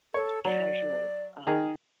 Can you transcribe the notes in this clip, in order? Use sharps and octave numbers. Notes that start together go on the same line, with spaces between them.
A4 C#5
F#3 D5
D#3 G#4 A#5